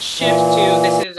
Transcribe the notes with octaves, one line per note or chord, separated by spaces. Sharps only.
A#2 E3